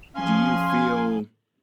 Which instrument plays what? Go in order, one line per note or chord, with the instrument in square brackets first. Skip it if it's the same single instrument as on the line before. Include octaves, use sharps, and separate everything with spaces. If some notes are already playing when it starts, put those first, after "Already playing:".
[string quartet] F3 G#4 [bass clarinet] C#4 [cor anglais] F5 [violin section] G#5 C6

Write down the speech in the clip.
do you feel